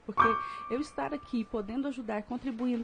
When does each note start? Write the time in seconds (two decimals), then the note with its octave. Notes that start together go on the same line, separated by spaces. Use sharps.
0.17 C#6 D6 G6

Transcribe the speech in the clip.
Porque eu estar aqui, podendo ajudar, contribuindo,